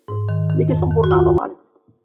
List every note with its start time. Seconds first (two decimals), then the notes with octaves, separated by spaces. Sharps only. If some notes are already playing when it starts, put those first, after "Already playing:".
0.08 G#2
0.29 D#3
0.50 D#3
0.70 F2
0.91 D#3
1.04 F#4
1.11 D2 F4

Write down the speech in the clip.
Niki sempurna nomane.